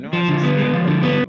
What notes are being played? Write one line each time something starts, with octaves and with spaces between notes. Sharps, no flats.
F3
D3
B3
G#3
F3
D3
B3